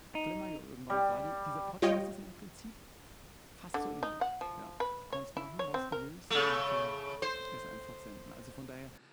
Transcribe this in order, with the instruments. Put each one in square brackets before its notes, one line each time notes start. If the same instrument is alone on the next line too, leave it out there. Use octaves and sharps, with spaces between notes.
[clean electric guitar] D#4
[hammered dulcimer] G3
[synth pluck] G3 F4 C#5 D#5 G5
[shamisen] D3
D#4
F#5
F3
B4
C#5
E4
C#5
C4
A#4
[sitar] C#3 A3
C5